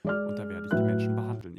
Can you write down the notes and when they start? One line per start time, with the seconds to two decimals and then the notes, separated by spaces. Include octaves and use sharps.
0.05 G#3 D5 F6
0.71 A2 F#3 B4 E5 F#6